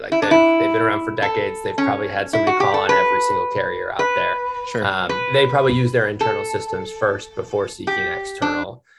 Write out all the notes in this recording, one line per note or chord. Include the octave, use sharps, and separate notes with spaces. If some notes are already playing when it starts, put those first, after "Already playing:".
E4
D4
E4
A4
C#4
E4
F#4
G4
A4
B4
B4
B4
A4
G4
D4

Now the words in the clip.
Like they've they've been around for decades. They've probably had somebody call on every single carrier out there. Sure. Um, they probably use their internal systems first before seeking external.